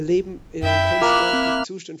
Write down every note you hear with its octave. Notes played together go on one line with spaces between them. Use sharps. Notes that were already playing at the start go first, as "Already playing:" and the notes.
F#2 E4 E5 G5 G6
A#3 F4 F6 F#6
C4